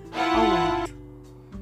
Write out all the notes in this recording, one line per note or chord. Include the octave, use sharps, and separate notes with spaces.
E4 F4 F#5 A5